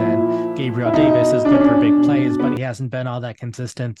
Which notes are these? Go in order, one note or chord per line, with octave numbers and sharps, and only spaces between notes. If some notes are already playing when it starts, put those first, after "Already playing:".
Already playing: A#2 F3 E4
E4
B2 D#4
D4
C#4
D4
B2
B3